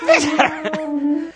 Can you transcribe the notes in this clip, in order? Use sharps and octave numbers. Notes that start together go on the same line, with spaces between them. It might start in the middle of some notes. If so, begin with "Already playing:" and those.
E4
D4
D#4
D#4
D4
C#4
D4
E4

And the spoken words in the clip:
fist at her.